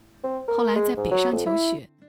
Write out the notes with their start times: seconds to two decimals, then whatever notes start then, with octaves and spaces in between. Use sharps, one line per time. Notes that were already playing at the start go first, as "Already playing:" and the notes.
0.24 C4
0.48 A#4
0.76 G#3
0.97 G#2
1.11 F#3
1.32 F2
1.46 E4